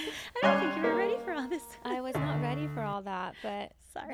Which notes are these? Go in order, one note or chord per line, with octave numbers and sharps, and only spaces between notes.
G3 C#5 G#5 C6 F#6
A#3
D2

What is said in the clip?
don't think you were ready for all this. I was not ready for all that, but Sorry.